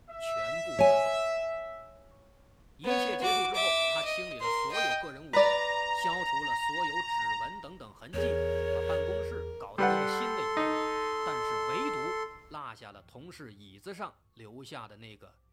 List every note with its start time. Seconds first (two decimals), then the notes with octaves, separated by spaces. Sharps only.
0.11 E5
0.79 C#5 G#5
2.84 B3 C#5
3.21 F#4 D6
3.54 E5 D6
4.04 D#5
4.40 A#4 C6
4.71 D#5 G5
5.33 B4 D5 A#5
8.14 E2 G#4 A#4 C#5
9.78 G3 A4 B4 F#5 C6
10.57 D#4